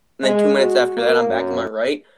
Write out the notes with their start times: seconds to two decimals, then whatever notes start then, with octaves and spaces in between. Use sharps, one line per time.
0.23 G#3
0.59 F#4
0.97 A#3
1.29 F#2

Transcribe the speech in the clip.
and then two minutes after that, I'm back on my right.